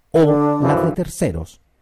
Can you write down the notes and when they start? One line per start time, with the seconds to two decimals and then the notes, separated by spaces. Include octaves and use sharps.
0.21 D3 D4
0.61 F#2 E3 F3